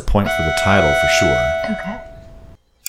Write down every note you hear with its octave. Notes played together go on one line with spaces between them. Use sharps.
E5 F#5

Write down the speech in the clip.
point for the title for sure. Okay.